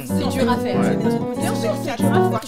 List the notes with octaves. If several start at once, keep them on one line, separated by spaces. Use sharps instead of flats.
G2 F#3 D4
C#4
A#3
B3
D2 C#3 E3 G3
A#3
B3
A#2 G3 C#4
A#2 G3 D4
F#4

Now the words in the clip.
vous deux. C'est dur à faire. La mets dans une position Bien sûr, c'est délicate dur à de devoir faire, je